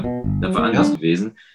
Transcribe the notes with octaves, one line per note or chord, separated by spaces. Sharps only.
B2
G1
F#3
A#3
D4